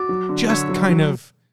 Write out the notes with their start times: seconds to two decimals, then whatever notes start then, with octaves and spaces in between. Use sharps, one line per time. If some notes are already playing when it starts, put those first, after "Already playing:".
Already playing: F#4 D5
0.09 F#3
0.29 D3
0.49 D3 C#5 E5
0.69 F#3
0.89 F#3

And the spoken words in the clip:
just kind of